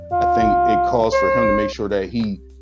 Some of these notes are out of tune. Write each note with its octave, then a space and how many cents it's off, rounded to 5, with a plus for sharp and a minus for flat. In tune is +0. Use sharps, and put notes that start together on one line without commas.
F4 +15
C5 +45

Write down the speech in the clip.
i think it calls for him to make sure that he